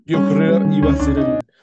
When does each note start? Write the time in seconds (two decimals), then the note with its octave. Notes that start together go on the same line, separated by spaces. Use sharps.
0.14 G3 C#4
0.31 G3
0.48 G3
0.65 D#3
0.82 D2 C#4
1.00 D2 D4
1.17 D#4